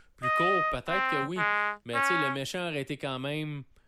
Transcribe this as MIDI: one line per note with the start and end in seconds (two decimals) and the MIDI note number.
0.24 0.73 75
0.89 1.24 60
1.38 1.72 56
1.94 2.31 61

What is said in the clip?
plus court? Peut-être que oui. Mais tu sais, le méchant aurait été quand même